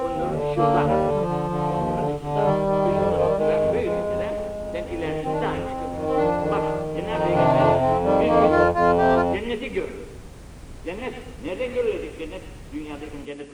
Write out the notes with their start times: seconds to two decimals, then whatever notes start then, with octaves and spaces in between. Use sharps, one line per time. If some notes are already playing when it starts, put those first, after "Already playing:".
Already playing: C4
0.10 D#2
0.33 D3
0.56 D3 A#3
0.80 D#2
0.88 G3
1.04 D3
1.13 G3
1.19 F3
1.27 D3
1.50 D3
1.74 D#2
1.97 D3
2.20 D3
2.35 G#3
2.43 D#3 G3
2.67 D#3
2.90 F2
3.14 D#3 F3
3.26 G3
3.37 D#3 G#3
3.60 F2
3.83 F2 G#3
4.07 F2
4.31 F2
4.54 F2
4.77 F2
5.01 D#3
5.23 D#3 C4
5.33 D4
5.42 C4
5.48 F2
5.70 F2
5.94 D#3
6.07 C4
6.17 F2 D4
6.41 D#3
6.64 F2
6.88 F2
7.11 D#3 D#4
7.34 C3 D4
7.57 F2 D4
7.81 F2 C4
8.04 D#3 G3
8.27 F2 A#3
8.51 F2 F4
8.74 F2 F4
8.97 C3 G4
9.16 F4